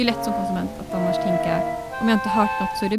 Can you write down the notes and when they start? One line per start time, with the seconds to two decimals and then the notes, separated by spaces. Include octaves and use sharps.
0.04 C#3 A#3
0.45 D2
0.89 D#3 A#3 E4 E5
1.92 C5 G5
2.27 A5